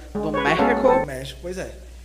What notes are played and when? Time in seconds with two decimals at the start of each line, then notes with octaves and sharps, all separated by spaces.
0.15 G#3
0.34 B4 C#5
0.47 F#4
0.58 G#3 A#3 B3 C#4 A4 F5
0.83 C4 A4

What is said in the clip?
do México. Do México, pois é.